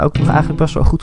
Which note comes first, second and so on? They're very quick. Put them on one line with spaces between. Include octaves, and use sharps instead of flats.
C3 D#3 C4 E3